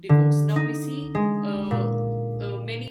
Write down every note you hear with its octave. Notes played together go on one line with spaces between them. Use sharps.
D3
D#4
G#3
A#2